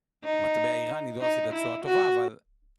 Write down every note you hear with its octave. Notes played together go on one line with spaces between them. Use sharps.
D#4
D#4
E4
F#4